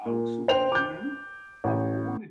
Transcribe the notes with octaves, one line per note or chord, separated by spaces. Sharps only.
A#2
C5 G5 F7
D6 G6
A1